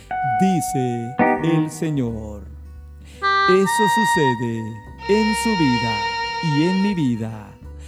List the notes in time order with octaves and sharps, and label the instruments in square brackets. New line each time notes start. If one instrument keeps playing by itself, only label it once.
[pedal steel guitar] F#5
B3 D#4 G4
D#3
[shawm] G4
A#5
[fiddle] A#4 F6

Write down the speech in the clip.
dice el Señor. Eso sucede en su vida y en mi vida